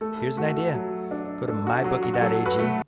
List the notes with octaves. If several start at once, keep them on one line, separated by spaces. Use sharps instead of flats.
A3 A4
A4
A3 F#4
A4
F#3
D4
D4 A4
F#4
F#3 F#4
F#4
F#4
F#3 A4
F#4 B4
A3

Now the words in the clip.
Here's an idea: Go to mybookie.ag.